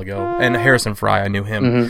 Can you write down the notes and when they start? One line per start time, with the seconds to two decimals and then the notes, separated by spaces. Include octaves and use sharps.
0.18 F4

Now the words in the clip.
ago, and Harrison Fry, I knew him.